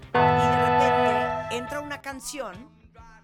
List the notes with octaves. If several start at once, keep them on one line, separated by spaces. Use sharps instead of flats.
F#2 A2 D#3 B3 E5 A5